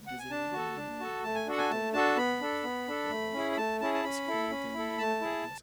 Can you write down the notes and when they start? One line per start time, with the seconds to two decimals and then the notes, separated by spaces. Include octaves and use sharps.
0.07 F#5
0.19 G#5
0.30 D4 A5
0.53 F#4 A4
0.77 D4
1.00 F#4 A4
1.23 A3 A5
1.35 G#5
1.47 D4 F#4 A4 F#5
1.58 G#5
1.70 A3 A5
1.93 D4 F#4 A4 A5
2.17 B3 B5
2.41 D4 A4
2.64 B3
2.88 D4 A4
3.10 A3
3.34 C#4 E4 G#4
3.52 B5
3.57 A3 A5
3.81 C#4 E4 G#4 A5
3.94 A5
4.04 C#4 B5
4.28 E4 A4
4.50 C#4
4.74 E4
4.79 A4
4.98 A3 A5
5.21 E4 G#4